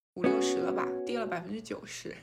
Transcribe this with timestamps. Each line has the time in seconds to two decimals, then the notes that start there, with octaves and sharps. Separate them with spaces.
0.24 B3 C#4 F#4